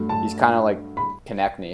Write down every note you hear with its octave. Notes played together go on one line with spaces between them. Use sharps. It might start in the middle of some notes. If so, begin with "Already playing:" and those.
Already playing: G2 F#3 A3
A5
B5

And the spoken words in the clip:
He's kind of like Konecny.